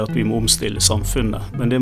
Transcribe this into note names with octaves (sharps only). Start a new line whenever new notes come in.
E3
D#1
F#2
F1
G2
C#3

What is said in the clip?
at vi må omstille samfunnet. Men det